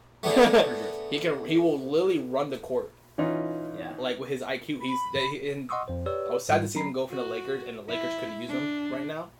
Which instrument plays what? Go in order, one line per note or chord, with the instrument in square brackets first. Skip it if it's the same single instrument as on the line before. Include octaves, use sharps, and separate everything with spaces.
[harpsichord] A3 B3 D4 G#4
[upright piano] E3 C#4 D#4 F4
[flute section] B5
[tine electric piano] D#5 F#5 C6 C#6 D#6 E6
F2 C5
G4 B4 C#5 D5 E6
G#2 G3 F4
F#3 C#4 A#5 B5 C7
[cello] F#4
E4
D4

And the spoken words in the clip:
Yeah, for sure. He can. He will literally run the court Yeah. like with his IQ. He's and I was sad to see him go from the Lakers, and the Lakers couldn't use him right now.